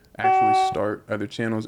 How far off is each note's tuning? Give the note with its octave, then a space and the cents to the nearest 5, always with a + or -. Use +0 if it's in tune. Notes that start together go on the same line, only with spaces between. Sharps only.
F#4 +40